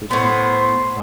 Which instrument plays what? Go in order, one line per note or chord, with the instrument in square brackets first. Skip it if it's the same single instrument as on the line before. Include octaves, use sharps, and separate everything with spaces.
[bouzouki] A2 B3 [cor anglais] C5